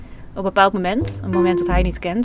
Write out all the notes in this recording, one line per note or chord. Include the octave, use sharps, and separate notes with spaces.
G2
F4
G#1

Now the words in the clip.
Op een bepaald moment, een moment dat hij niet kent.